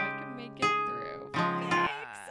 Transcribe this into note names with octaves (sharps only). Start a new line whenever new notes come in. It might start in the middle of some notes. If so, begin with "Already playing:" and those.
Already playing: C#3 G#3 G4
G#4
C#3 F3 G#3
F4